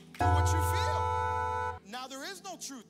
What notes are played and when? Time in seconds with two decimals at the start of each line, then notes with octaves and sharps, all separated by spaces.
0.21 F2 G#2 A4 B4 F#5